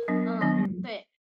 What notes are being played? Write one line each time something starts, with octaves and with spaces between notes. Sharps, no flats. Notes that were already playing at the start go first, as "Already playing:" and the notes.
Already playing: A#4
F#3 B3 D4
D#3 F#3 B3 D4